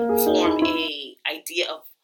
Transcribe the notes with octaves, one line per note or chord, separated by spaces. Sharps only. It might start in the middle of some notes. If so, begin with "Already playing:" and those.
Already playing: A#3
G#4
D#4
E4
E4